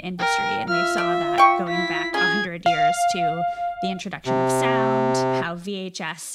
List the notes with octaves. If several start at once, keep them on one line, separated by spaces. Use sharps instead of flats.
A#4 G5
F4 E5 F6
D5 E5
G5 C#6
E4 B6
C#4 G#4 G#6
F5
C3